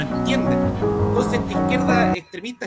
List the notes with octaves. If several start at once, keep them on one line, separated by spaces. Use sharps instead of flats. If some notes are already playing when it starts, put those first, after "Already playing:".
Already playing: B1
B2 F#3 C#4
B1
B2 F#3 C#4
G#1
G#2 E3 G#3
G#1
G#2 E3 G#3
F#2
D#3 F#3 C#4 F#4
F#2
D#3 F#3 C#4 F#4